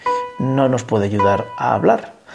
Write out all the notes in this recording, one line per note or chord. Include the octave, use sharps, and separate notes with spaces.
B4
B4